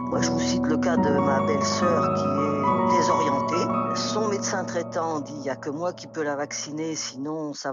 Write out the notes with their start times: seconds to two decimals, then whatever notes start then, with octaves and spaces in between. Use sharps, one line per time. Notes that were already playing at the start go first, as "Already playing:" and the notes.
Already playing: E2 B2 F#3 B5 C#6
0.11 E2 B2 F#3
0.97 G#2 D#3 F#3 A#5
1.18 C#6
1.39 C#6
1.61 C#6
1.72 C#6
1.82 G#2 D#3 F#3 D#6
2.03 E6
2.25 D#6
2.38 C#6
2.45 D#6
2.63 B5
2.67 A#2 F#3 C#6
2.79 A#5
2.89 B5
3.10 C#6
3.31 C#6
3.52 A#2 F#3 E6
3.69 C#6
3.74 D#6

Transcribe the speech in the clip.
Moi, je vous cite le cas de ma belle-sœur qui est désorientée. Son médecin traitant dit il y a que moi qui peux la vacciner, sinon ça